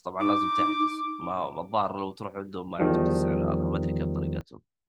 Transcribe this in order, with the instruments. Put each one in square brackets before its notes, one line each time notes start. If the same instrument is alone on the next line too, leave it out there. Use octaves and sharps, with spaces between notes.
[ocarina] D#4 [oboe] D6
[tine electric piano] E2 D#3 F3 G3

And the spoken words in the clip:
طبعا لازم تحجز. ما الظاهر لو تروح عندهم ما يعطوك السعر هذا. ما أدري كيف طريقتهم.